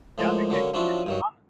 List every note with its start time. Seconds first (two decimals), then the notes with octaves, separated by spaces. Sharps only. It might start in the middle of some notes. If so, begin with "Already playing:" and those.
0.18 A2 F3 G#3 A#3
0.50 D3 F#3 A#3 C#4
0.74 F3 F#3 C#4 D4 E4 F4
1.06 G2 D#3 F#3